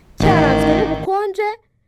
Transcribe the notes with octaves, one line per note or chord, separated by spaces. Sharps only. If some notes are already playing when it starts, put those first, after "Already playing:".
A1 D#3